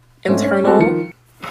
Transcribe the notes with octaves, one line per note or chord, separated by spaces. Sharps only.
G#2 A3 C4 C#4
C#4
G3 G#3 C4 F#4 A4
D#3 F3 C#7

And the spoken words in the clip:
internal